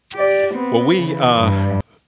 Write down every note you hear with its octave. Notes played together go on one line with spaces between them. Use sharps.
G4 D5
B3 C4
C#3 E3
G2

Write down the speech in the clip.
Well, we uh,